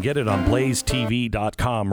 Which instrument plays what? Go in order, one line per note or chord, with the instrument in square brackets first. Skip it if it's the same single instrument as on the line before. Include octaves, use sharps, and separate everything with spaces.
[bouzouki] A2 E3 A#3 F4 [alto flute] C4
[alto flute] D4
C4
[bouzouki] A3 D4 A4